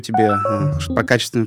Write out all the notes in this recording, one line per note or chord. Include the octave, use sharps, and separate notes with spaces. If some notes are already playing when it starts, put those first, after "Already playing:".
F#5
E6
C#5
D3
E2
C4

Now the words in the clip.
тебе а, про качественный